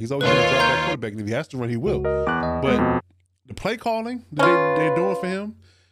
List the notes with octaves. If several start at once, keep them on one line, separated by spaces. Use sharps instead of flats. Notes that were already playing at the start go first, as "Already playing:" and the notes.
D#2 F4 B4 C#5
A#5 G6
C#2 F#4
A#4 D#5
E2 D6 F#6
D#2 D#5
G#3 B3 G#4
F2 B2
C#4 F4 B4